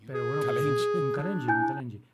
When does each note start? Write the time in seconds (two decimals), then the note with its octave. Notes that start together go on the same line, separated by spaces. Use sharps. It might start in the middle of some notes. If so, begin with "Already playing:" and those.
0.14 G#4
1.18 D4
1.48 E4 G#5 G6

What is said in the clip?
Pero bueno, Kalenji. 400 un Kalenji, un Kalenji.